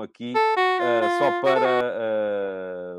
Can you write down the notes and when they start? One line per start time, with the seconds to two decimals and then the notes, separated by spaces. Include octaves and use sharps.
0.35 A4
0.57 F#4
0.79 F4
1.01 F4
1.46 F#4
1.55 A4
1.65 F#4